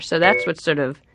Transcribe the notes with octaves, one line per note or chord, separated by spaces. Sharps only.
F#4 B4 D5 C#7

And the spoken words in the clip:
So that's what's sort of